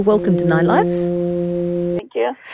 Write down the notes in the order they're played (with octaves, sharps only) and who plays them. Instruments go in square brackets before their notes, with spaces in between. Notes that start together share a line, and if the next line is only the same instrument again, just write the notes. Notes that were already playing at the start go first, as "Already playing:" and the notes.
[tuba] F3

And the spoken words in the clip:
Welcome to Nightlife. Thank you.